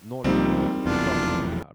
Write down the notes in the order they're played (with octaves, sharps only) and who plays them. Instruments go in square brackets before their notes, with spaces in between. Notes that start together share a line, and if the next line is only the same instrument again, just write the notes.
[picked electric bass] C#2 A#2 F3 [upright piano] G3 A#3 D#4 [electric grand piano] C4
[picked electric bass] F1 B1 E2 [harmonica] D4 F4